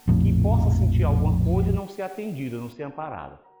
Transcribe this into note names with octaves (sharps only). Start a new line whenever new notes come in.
A#1 F2 A2